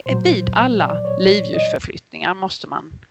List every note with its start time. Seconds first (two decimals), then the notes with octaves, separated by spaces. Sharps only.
0.06 A#2 F#3 C5
0.80 D5
1.05 C#5
1.54 D#5